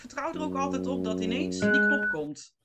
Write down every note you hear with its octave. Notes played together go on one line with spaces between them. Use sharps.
F#2
G#3 F#6